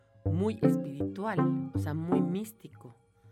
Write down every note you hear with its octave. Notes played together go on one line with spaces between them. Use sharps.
G2
D3 F3 C4
G2
D3 F3 C4
G2
D3 F3 C4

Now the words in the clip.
muy espiritual, o sea, muy místico.